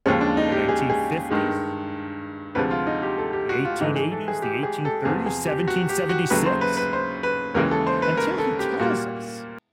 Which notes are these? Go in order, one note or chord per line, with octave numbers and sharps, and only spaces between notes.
D#2 C#3 F3 G#3 C#4
D4
D#4
G4
G#4
G#4
G2 D#3 G#3
D2 C3 F3 G#3 B4
F4
D#4
G4
A4
G4
F#4
F4
G#2 E3 A3 D#4
G#4
A4
G#4
G4
G#4
A4
E2 C3 F3 G#4
G#4
G4
F#4
G4
F#4
D#2 C#3 F#3 A3 B4
C5
B4
B4
C5
B4
D#2 C#3 E3 G#3 A#4
A4
C5
B4
A#4
A4
G4
A#2 G3 A#3 F#4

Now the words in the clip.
The 1950s? the 1880s, the 1830s, 1776? Until he tells us,